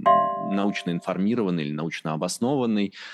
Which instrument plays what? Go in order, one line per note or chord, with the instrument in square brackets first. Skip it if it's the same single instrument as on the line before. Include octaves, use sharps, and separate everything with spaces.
[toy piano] G4 D5 E5 F5 C6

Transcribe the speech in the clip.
научно информированный или научно обоснованный